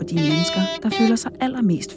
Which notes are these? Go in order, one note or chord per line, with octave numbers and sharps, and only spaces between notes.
D4
E4
G4